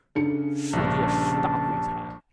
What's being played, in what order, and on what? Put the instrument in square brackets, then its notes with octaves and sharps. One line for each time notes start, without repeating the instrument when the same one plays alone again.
[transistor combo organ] C#3 [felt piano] D4 A4 C#7
[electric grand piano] A#1 G2 [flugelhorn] A5